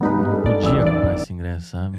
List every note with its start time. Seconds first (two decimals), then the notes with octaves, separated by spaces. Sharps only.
0.01 G2 G3 G#3 B3 D#4 B4
0.32 D4 A4
0.46 D5
0.63 A1 E6
0.82 G1 D#3 D4 D5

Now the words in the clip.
não podia comprar esse ingresso, sabe?